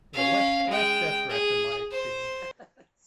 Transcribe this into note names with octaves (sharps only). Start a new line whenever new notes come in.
C#4 F5
G#3 G5
G#4
C5